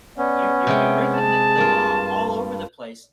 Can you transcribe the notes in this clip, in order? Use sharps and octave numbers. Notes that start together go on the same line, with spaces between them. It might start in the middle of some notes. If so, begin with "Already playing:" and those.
B3 C#4 D5
C3 G#3 E5 G5
G#4 A5
G2 A#3 F4